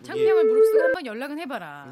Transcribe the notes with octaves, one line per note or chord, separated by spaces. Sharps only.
A4
D5
C5